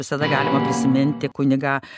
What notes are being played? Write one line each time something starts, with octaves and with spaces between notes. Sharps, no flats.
A#2 C#3 G3 C#4 F#4 B4
D3
C#3
E3
A#3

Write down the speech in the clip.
visada galima prisiminti kuniga